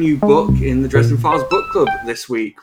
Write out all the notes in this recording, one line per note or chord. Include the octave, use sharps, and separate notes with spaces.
G#3
C2
A#2
C5
E6
G5